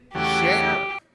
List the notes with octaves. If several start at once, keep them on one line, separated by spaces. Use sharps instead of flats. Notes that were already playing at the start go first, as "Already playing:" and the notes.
E2 C#3 F#3 A3 G4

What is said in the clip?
share